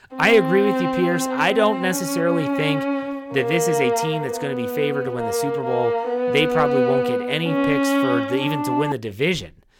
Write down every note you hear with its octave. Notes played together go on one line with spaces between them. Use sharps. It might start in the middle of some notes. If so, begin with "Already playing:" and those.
C4
C4
C#4
A#3
B3
A#3
A#3
B3
C#4
D4